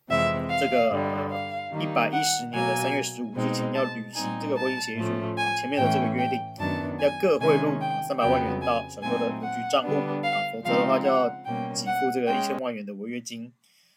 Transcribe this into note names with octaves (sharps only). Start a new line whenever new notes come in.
F2 C3 E3 G#3 C4 E5
F5
G2 D3 G3
F5
D#3 G3 A#3 D#4
F#5
B2 F#3 A#3 G#5
B2 G#3 C4 D#4
A5
A#2 G3 C4 D#4 G#5
A5
A2 F3 A3 C#4
G#5
A2 E3 A3 C#4 G5
G5
F#2 D#3 F#3 B3 D4 A5
G#5
C3 D#3 G#3 C#4 G#5
G5
F2 C#3 F#3 B3 G5
G#5
A#2 F#3 A3 C4 D#4 G#5
F#5
D3 G3 B3 D4
F5
C#3 F3 G#3 C4 D#4 F5
F#5
B2 G3 A#3 C#4 G5
F#5
G#3 C#4 G5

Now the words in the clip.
这个一百一十年的三月十五之前要履行这个婚姻协议书啊前面的这个约定。要各汇入啊三百万元到小优的邮局账户啊，否则的话就要给付这个一千万元的违约金。